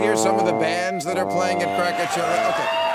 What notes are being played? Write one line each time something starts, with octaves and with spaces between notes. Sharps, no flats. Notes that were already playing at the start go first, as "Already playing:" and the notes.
Already playing: A2
G5
F5
G2 F5
G5
F5
G5
A2 F5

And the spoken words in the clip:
to hear some of the bands that are playing at Krakatoa? Okay.